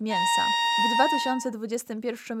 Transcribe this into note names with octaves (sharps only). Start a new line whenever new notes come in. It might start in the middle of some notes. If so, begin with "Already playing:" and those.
A#5